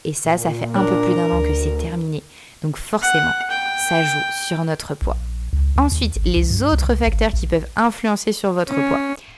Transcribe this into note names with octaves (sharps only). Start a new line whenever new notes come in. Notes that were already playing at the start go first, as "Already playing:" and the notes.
A#2
D4 A#4
D2
F#5
G5
A#1
C#2
D2
D#2
G#1
C2
G2
C2
G#1
A#1
C#4